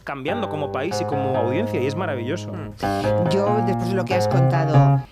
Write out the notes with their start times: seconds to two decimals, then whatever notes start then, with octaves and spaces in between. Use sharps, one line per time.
0.28 G2
0.91 G#2
1.12 G#2
1.34 G#2
2.83 G2
3.04 G#2
3.25 G#2
3.47 A#2
4.11 G#2
4.31 C3
4.53 C#3
4.74 C#3